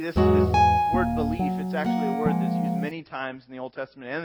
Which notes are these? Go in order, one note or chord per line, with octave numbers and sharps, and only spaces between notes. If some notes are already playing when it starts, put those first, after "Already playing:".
E2 G#2 F#3 G#3 F#4
G#5
D#1 A#3
F#3
A#3 F#5
F3 G#3